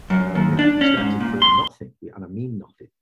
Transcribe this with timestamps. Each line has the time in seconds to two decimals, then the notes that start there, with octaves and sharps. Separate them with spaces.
0.10 F#2
0.35 D#2
0.59 D4
0.81 C#4
0.97 G#2
1.20 A#2
1.42 C6